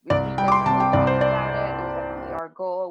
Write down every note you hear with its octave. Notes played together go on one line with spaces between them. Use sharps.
C2 D5
G3 G5
D6
C6
C3 A5
G5
C2 D5
C5
D5